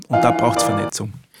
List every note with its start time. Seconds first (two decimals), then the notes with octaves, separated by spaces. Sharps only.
0.13 E3 F4 F5
0.56 A#3 D5 D6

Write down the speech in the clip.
Und da braucht es Vernetzung.